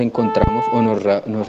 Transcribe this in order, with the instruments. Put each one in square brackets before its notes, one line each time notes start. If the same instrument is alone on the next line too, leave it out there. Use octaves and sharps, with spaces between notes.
[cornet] A4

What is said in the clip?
encontramos o nos,